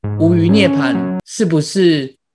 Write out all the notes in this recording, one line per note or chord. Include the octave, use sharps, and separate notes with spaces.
G#2
C#4
F#3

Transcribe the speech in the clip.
无余涅槃，是不是